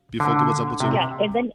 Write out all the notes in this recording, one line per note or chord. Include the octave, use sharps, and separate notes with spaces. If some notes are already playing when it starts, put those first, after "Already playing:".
D3
C3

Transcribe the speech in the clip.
before ke botsa potso? Yeah, and then